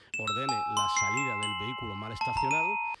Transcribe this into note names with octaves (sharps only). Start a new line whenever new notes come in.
E7
E6
G#5
C6
C7
E7
F#7
A5
A#5
D#7